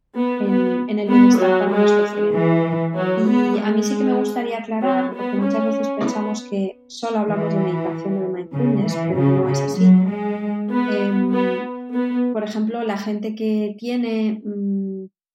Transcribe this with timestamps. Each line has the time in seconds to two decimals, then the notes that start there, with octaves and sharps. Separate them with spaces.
0.17 B3
0.48 B3
1.10 B3
1.41 F#3
1.73 G#3
2.34 E3
2.95 F#3
3.27 B3
3.58 G#3
4.81 F#3
5.13 B3
5.44 C#4
6.06 B3
7.29 E3
8.53 C#3
8.85 E3
9.16 C#3
9.47 C#3
9.77 F#3
10.08 G#3
10.70 B3
11.33 B3
11.94 B3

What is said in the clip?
en, en el bienestar para nuestro cerebro. Y a mí sí que me gustaría aclarar, porque muchas veces pensamos que solo hablamos de meditación o de mindfulness, pero no es así. Em, por ejemplo, la gente que tiene mm,